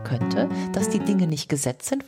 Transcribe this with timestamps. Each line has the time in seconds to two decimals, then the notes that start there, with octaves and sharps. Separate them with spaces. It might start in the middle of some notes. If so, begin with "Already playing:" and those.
Already playing: A2
0.21 F#3 C#4
0.50 F#3
0.79 F#3 A3
1.00 C#4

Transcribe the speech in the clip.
könnte, dass die Dinge nicht gesetzt sind.